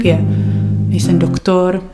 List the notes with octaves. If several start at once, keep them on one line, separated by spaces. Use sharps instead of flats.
G#2 D#3 G3
C3 F3 C4